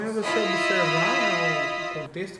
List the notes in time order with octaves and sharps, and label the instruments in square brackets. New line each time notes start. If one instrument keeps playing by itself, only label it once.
[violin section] E4 F4 D#5 D#6 E6 B6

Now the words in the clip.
é esses- você observar né, o contexto